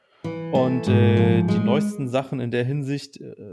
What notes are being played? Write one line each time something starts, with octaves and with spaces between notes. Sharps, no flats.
E3
A3
G#2
F3
G#3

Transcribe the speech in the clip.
Und äh, die neuesten Sachen in der Hinsicht, äh,